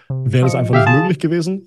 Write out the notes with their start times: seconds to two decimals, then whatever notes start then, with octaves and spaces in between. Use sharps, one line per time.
0.10 C3
0.42 F3 D#5 C#7
0.73 D3 G4 E5 F5
0.86 F4 G#4 A5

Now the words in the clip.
wäre das einfach nicht möglich gewesen.